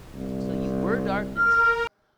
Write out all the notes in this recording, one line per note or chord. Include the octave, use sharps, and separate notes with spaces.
C2
A#4 F6